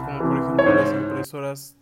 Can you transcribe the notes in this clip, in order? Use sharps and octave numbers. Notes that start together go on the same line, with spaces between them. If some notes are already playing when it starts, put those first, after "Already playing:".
Already playing: C2
C3 E3
C#5
G#2 C5